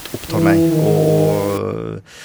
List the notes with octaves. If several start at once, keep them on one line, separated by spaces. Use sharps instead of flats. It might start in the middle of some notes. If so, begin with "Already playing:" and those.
E3
D#3